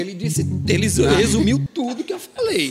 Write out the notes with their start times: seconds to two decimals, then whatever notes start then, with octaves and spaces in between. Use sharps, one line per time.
0.23 D#3
0.36 F#2 C#3 E3
0.51 F#3
0.65 F#2 G#3
0.69 C#3
0.75 E3
0.79 F#3
0.93 D#2 D#3
0.96 C#3
1.10 F#3
1.21 E2 C#3 G#3
1.50 C#3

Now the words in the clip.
Ele disse, ele ah. resumiu tudo que eu falei.